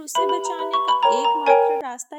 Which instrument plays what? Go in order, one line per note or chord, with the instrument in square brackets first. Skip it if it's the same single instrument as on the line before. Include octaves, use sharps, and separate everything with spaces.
[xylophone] G4 B4 E5 B5
B5
A#5
G4 B4 E5 B5
C#6
B5
A#4 C#5 G5 A#5
A#5
A#4 C#5 G5 G#5